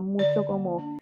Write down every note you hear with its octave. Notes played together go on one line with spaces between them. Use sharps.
D3 D5
A#3
D4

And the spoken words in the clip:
mucho como,